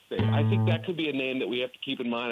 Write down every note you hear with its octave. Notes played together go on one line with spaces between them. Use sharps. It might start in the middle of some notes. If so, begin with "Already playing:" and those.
G#2
A2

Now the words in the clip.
State. I think that could be a name that we have to keep in mind.